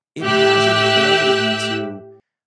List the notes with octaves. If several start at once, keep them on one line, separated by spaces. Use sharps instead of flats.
A2 G4 E5 E6 F#6